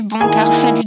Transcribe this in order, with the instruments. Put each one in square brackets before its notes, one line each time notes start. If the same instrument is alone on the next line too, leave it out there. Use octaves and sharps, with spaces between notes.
[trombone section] D#3 A#3 E4 [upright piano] G#4 G#5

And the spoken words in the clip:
bon car ça lui